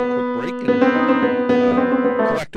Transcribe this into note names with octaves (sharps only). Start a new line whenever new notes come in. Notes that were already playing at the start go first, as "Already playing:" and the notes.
Already playing: B3
B3
C4
D#4
C4
B3
B3
B3
C4
C4
B3
A3